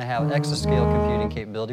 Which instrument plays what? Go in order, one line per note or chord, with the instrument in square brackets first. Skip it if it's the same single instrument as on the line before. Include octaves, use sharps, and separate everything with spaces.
[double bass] D3 D#3
[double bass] D#2 D#3 [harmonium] G#3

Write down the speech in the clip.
to have exascale computing capability.